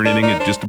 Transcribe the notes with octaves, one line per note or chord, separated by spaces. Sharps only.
D4 A#4 D5
D#4 A#4 D5
D4 C5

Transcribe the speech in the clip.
anything. It's just a